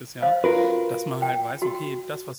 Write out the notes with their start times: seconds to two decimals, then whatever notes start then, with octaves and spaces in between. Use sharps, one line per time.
0.22 C5 F5
0.44 F4 F#4 A#4 B4
1.22 G5
1.62 F#4